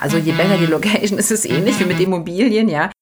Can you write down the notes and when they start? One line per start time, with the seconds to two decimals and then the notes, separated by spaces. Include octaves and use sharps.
0.09 G#3
0.30 E3
1.51 E3
1.67 G#3
1.78 G3
1.92 E3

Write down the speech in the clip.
Also je besser die Location, ist es ähnlich wie mit Immobilien, ja.